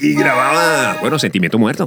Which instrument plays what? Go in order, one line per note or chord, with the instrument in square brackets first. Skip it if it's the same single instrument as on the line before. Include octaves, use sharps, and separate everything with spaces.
[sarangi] D#4 [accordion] G#5 A#5 D#6